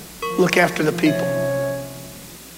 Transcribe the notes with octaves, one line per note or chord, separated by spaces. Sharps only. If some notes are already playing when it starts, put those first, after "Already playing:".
F3 A#4 C#6
C3 C#4 C#5 E5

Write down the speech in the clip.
look after the people.